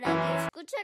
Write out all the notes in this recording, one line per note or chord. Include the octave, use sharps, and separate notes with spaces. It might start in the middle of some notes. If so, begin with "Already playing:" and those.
F#2 E3 C#4 E4